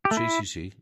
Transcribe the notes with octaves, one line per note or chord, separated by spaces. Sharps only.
G4
A3
E4